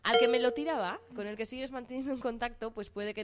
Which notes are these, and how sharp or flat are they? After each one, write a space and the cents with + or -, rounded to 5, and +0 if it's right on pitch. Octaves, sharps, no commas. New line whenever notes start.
A#4 -10 F#5 -45